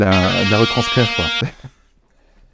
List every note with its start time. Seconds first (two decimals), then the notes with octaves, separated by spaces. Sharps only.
0.13 C#4
0.24 B3
0.30 A#3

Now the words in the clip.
la, de la retranscrire, quoi.